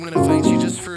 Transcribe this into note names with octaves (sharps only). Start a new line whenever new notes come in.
F#2 C#3 F#3 F4
D#4
A#2 F#3 C4 D#4